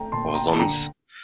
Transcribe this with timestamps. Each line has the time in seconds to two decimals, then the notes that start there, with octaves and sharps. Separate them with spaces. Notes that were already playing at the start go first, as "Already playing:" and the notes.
Already playing: A3 G5 A#5
0.12 A#2 A5 C6
0.28 C6
0.35 G5 A#5
0.48 A5
0.58 D3 G5 A#5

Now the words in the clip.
Aber sonst, mhm.